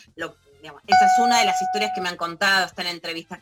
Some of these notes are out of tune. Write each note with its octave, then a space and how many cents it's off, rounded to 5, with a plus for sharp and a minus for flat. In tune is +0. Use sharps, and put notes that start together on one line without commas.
F#5 +5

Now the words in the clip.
Lo- digamos, esa es una de las historias que me han contado, están en entrevistas